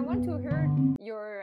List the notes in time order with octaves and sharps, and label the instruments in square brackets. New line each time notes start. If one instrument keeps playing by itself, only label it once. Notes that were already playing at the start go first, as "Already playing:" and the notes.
Already playing: [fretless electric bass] B3
G2
D3
C4